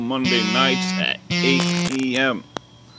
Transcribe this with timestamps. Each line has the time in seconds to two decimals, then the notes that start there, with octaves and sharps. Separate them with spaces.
0.25 F#3
1.31 F3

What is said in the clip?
Monday nights at 8 p.m.